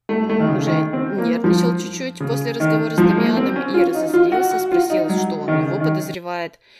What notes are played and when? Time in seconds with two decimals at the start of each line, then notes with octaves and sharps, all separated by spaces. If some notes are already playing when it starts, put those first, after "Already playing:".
0.09 A3
0.29 A3
0.39 D#3
0.48 C#3
0.67 D#3
0.93 C4
1.18 A#3
1.44 F3
2.20 C#3
2.60 D#3
2.98 F3
3.17 A#3
3.37 C4
3.56 C#4
3.74 F4
3.95 D#4
4.14 F4
4.32 F#4
4.51 F#4
4.71 F4
4.90 D#4
5.09 F#3
5.48 D#3
5.54 C#3
5.80 D#3